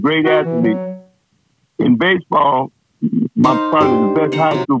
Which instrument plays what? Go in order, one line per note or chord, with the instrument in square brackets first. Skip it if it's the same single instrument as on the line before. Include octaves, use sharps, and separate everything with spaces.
[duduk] F#4
E3
F#3
[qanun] D#4 C5 F5
[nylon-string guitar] D4 G4 [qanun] C5
[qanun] C5 F#5 A#5
C3 F#3